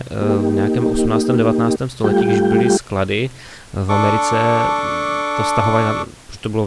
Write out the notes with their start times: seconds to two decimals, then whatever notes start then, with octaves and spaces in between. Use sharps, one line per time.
0.21 A#3 D#4 G4
2.04 G3 A3 F4 G4 G5
3.89 D4 A4 C#6 D6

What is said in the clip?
eh, v nějakém 18. 19. století, když byly sklady eh, v Americe, to stahovali, na, protože to bylo